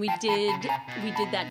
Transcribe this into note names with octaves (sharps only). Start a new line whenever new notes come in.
F3 G5 A5
E3 A5 B5
C#3 A5 B5
C#3
C3 G#5 A#5
B2
A5 B5